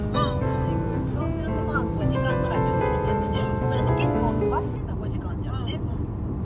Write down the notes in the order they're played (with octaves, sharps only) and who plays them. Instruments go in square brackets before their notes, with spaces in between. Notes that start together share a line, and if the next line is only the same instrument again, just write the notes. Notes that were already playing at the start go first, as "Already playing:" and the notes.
Already playing: [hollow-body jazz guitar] G#3
[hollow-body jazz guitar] C3 [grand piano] B4 D5
[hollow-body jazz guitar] C3 [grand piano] A4 C5
[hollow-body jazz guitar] E3
C3
E4
[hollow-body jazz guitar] A3 [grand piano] A4 C5
[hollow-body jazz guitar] E3
[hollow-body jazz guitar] C3 [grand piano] D5
[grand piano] C5
[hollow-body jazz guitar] F3 [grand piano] B4 D5
[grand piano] B4
[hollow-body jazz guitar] C3 [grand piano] A4 C5
[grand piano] C5
[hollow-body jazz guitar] D2 [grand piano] G#4 B4
[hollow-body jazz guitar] G#3 [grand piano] A4 C5
[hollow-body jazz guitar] B2 [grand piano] A4 C5
[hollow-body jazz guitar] B2 [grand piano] A4 C5
[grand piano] G#4 B4
[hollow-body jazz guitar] C2 [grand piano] E4 G#4
[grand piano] D4 F4
[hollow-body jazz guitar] A3 [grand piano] B3 D4
[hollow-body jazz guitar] G#4